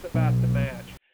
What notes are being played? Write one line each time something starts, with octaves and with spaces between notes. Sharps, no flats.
B1